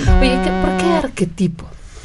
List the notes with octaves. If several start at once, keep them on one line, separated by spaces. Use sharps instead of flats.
F#3